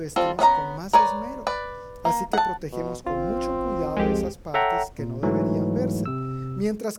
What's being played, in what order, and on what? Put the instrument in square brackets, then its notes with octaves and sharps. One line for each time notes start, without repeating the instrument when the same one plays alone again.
[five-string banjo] G3 C4 F4 A4
B3 C#4 F5 A#5
A#4 B4 C#5 D5 G#5
B4 D5
A#3
F#5 A5
[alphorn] B2
[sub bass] A1 [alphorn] C4 [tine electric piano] F4
[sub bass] C2 [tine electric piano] F2 [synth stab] G#3 G4
[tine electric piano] A4 C#5 E5 F#5 G5 A#5
A#2
G#2 E3 F#3 A3
C3 E6